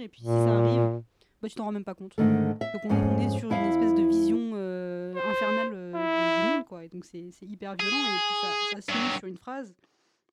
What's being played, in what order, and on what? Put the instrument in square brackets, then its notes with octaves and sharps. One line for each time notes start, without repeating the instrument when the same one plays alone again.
[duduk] A#2
[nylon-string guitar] G#2 D3 D#3 A3
E5
F2 G#2 C#4 G#5
F2 E4 E5 F5
[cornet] C5
E4
[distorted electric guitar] G#4
G2 F#3